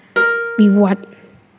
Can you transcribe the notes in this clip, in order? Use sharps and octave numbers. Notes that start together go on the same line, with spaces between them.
A#4